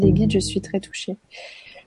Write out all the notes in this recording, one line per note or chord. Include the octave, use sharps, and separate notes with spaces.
B1 G#2 D#3